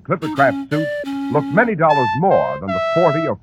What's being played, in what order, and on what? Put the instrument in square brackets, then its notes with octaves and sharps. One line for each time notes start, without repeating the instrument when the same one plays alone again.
[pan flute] D#4
C#4
D5
C#4
[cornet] A5
C5
E5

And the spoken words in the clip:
Clippercraft suits look many dollars more than the 40 or